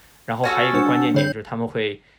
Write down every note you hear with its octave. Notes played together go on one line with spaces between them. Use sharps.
C#4 F#4 A4
G3 D4 C#7
D3 C#5 G6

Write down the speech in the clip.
然后还有一个关键点就是他们会